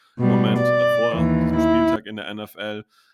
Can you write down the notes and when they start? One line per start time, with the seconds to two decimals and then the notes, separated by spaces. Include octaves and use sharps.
0.19 B2 G3
0.58 D5
1.15 D#2 E3
1.56 E4